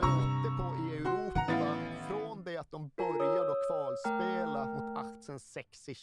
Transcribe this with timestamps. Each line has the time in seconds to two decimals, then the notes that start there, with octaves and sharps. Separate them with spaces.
0.02 G2 C3 A#5 C#6 E6
1.05 F#4 F#5 C6
1.35 D#3 E3 F#5 A#5
1.48 A1 B3 E4 F5 A6
2.98 F4 A#4 G#5 A#5
3.20 C#5 D#6 E6
4.04 A3 A#4 G5 A#5 F6